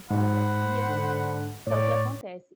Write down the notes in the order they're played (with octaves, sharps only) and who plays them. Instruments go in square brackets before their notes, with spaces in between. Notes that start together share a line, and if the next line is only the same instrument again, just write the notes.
[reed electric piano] G#2 [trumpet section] C5 F#5 B5
[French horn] D3
[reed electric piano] A2 [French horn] C#5 [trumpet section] D5